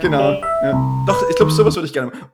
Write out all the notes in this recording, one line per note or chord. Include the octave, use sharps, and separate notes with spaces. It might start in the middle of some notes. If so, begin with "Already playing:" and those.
D2
G3
E5
C2
B4
D#2